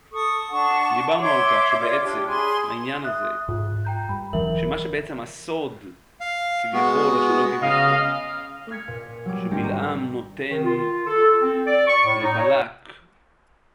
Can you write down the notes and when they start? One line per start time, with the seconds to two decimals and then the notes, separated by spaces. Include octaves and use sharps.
0.12 A4 C#6 D#6
0.50 D4 F#5 A5 C#6
1.20 C#5 E5 C6 D6
1.78 F4 C#5 D5 D6
2.03 D4 G4
2.27 G#4 G#5 B5 C6
3.04 E5 D#6 F#6
3.49 G#2 F4
3.85 G5 A#5 G6
4.09 G2 B5
4.33 E1 E3 F#3 A#4 E5 F#7
6.21 F5
6.73 G#3 B3 F#4
7.62 C#3 D#5 F5
8.71 F6 G#6 B6 C#7
8.88 A#2
9.26 F#3 G3 D6
9.51 G#1 G3 D4 G4 C#6 A#6
9.64 A#5
10.50 D#3
10.64 F4
11.07 A4
11.42 C4
11.67 D5
11.88 C#6
12.05 A2
12.23 D#4
12.38 C#5